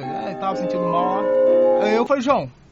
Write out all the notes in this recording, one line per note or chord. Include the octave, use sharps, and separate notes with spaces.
B3 D#4 G4 G5
D#5
D4 G#4 C5
D#5
C6
B5
B3 D#4 G#4 D5
C5
C5
C5
B3 F4 G#4 D#5
G#5
G5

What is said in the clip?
É, ele tava sentindo mal lá. Aí eu falei, João,